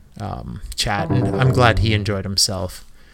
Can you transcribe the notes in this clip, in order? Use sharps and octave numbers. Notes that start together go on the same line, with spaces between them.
E3
G2
G2
G2
F#2